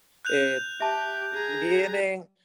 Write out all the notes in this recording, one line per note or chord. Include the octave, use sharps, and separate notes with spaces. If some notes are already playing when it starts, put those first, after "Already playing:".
F#6 G6 F7
G4 E5 A5
G#4 A#5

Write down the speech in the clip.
eh, vienen